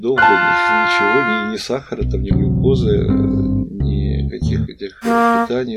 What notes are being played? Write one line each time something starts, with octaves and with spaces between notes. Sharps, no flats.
F4 A5 F#6
B1
A1 D2 C3 F#3
G#1 G2 C#3 C4
C#2
D#2 A2
A#3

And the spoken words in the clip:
долго, ни, ничего, ни, ни сахара, там, ни глюкозы, ни каких этих питаний.